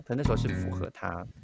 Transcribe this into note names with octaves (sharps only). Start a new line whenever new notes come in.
D#1
F#2